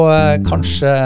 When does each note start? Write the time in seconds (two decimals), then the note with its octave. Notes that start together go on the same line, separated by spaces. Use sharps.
0.18 G2
0.46 F2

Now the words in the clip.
eh, kanskje